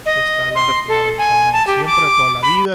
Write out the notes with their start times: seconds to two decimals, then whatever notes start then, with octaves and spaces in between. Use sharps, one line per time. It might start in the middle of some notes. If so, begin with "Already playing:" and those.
0.06 D#5
0.55 C6
0.88 A4
1.18 G#5
1.53 A5
1.67 G4
1.87 D6
2.43 B5